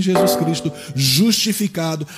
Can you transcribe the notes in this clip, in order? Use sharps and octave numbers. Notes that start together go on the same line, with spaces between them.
D3 B3 G4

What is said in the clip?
Jesus Cristo, justificado,